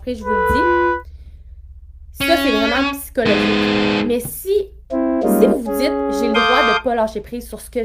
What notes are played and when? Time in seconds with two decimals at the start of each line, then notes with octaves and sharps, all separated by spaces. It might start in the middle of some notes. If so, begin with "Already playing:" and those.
0.24 A4 B4
0.62 F4
2.21 C#4
3.26 G#2 G#3 B3
4.92 C4 E4
5.23 G3 G#3 A#3 C#4 D#4 F4
5.67 C#4 G#4
6.35 A4 F5 C6 D6 D#6 G6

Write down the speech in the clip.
prise, je vous le dis. Ça, c'est vraiment psychologique. Mais si, si vous vous dites, j'ai le droit de ne pas lâcher prise sur ce que